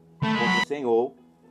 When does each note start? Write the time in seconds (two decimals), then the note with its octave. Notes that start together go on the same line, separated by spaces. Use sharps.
0.23 A3 B5
0.35 G#3
0.47 F#3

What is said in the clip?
contra o Senhor